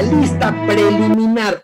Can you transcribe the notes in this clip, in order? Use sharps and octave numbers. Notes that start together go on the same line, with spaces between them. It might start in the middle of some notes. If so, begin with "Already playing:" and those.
Already playing: F#2 E3 B3
A2 A3 E4